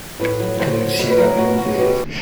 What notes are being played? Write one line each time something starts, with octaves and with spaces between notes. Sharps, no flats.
A2 B4
F#3
A2 C5
F#3
B2 B4
B4
F#3 A#4
B2 F#4
F#3 F#4
B2 G4